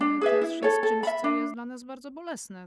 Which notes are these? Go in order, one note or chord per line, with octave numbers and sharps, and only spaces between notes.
D4
G#4 B4 E5
E4
A4 C#5
A4
E5 B5
D4